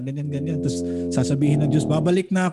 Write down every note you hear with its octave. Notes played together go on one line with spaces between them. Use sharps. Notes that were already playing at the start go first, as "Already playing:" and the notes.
F2
D#1